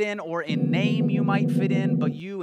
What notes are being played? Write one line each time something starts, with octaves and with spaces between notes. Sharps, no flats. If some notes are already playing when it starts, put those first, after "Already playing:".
D3 E3 F3 G3 A#3 B3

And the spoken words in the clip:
in, or in name, you might fit in, but you